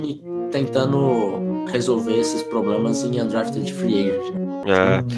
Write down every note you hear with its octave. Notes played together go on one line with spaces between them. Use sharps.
F3
A#3
A#3
A#2
F3
A#3
A#4
A#3
F#3
D#4
F#3
F#3
A#3
A#4
D#4
A#4
A#4
A#4
C#3
C#4
C#3
C#4
A#3
C#3
F#3
F#3
C#4
B4
F#4
F#3
C#4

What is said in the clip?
time tentando resolver esses problemas em undrafted free agent, né?